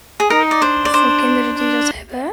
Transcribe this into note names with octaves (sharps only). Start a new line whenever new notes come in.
G#4
D#4 A#4
D5
D4 C5
D5
D4 C5
D4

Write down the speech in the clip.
Voor kinderen die dat hebben.